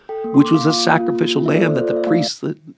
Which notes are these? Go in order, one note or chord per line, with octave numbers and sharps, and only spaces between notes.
A4 G5
A#3
C6
A#3 D6
A#3 F5
F4 F5
A#3
F4
A#3
F4
A#3 E5
D5
A4 C5
F4 C5
D5
A#3 E5
A3 F5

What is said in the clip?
which was a sacrificial lamb that the priests